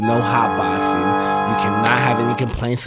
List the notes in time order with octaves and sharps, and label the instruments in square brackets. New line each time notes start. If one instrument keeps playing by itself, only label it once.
[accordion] G2 D3 G#5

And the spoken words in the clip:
no hot boxing. You cannot have any complaints